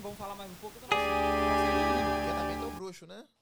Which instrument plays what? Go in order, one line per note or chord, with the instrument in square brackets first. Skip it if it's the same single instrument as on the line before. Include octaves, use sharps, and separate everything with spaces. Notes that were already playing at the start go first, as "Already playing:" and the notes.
[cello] D2 G4 [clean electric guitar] G#4 [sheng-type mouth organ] D5 [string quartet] G#5